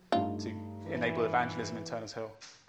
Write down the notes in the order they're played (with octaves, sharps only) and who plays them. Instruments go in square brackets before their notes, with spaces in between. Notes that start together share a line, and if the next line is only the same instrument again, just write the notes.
[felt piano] G2 A3 D#4 [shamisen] F4
[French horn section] E3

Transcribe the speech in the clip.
to enable evangelism in Turners Hill,